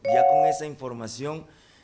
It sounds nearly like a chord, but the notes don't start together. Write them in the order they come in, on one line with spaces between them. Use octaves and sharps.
C#5 F5 F#5